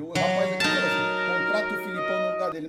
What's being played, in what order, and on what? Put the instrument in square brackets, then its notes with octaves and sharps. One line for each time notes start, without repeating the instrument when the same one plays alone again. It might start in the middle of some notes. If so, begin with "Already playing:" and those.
[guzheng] F#3
[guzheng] D#4 A5 [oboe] A#4
[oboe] D#5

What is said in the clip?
O rapaz aqui falou assim: contrata o Filipão no lugar dele.